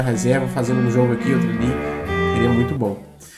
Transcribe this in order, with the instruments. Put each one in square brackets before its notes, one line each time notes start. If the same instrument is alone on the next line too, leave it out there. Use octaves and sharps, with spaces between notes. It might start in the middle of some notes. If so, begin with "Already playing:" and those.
[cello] F#3
G#3 A#3
F3 A#3
D2
F2 G4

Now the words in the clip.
reserva, fazendo um jogo aqui, outro ali, seria muito bom.